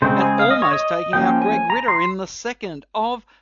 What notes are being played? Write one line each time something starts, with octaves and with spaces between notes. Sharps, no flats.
C#3 G#3 C4 C5
G#4
F5
D#5
C#5
D#5
F3 A#3 C#4 G5
G#5
A#5
C6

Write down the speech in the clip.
and almost taking out Greg Ritter in the second of